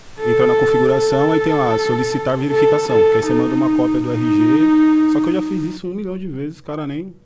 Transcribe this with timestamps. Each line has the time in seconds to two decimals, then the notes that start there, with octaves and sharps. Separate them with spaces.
0.20 A4
0.97 A4
2.51 A4
2.89 A4
3.27 D#4
4.04 D#4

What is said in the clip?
entra na configuração, aí tem lá, solicitar verificação. Que aí você manda uma cópia do RG. Só que eu já fiz isso um milhão de vezes, cara nem.